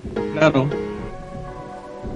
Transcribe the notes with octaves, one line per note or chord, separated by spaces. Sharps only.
G#2 G#4 A#4
F3
G#2 G#4 A#4